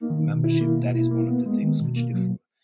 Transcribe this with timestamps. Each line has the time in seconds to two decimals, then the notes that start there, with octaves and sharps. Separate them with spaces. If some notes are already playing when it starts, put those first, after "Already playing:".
Already playing: A#3 D#4
0.10 D#3
0.27 B2
0.44 E4
0.61 A#3
0.77 B2
0.95 E4
1.11 A#3
1.28 B3
1.46 G#3
1.62 D#3
1.79 B2
1.96 A#3
2.13 F#3